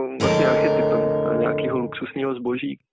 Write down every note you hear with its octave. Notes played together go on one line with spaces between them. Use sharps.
F2 A2 D3 G#3 A#4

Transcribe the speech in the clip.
vlastně archetypem nějakého luxusního zboží.